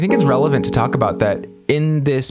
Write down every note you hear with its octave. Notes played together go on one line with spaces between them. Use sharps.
F#3 A#3 C#4 G#4 A#4